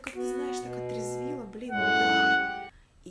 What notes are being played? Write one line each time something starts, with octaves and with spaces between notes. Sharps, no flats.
B3 F#4
B2
F#2 A2 G#3 F#5
G4